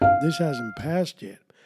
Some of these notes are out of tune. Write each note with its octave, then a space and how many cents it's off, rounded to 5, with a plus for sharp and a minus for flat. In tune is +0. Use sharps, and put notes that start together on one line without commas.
F5 -10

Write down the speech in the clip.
this hasn't passed yet.